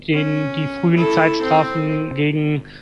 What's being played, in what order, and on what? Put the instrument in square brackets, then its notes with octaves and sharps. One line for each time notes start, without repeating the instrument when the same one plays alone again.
[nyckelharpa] C#4
E4 A4
C4